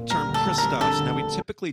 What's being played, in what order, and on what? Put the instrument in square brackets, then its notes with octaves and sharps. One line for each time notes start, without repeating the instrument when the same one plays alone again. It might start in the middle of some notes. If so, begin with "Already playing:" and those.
Already playing: [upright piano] A#2
[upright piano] G3 [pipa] A#4
[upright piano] D2
[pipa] A4
[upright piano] G3
[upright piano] G3 [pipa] A#4
[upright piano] D3 [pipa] A4
[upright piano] D2
D2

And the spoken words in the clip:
term Christos. Now we typically